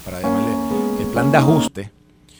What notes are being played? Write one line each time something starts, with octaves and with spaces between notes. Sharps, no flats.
A#3 C#4
G#3 B3
A#3 C#4
D#4
A#3 C#4